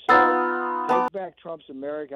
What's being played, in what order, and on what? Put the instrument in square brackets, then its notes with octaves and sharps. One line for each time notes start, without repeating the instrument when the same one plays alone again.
[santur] B3 D#4 F4 [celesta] F#5 E6 A6
[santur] B3 A5 D6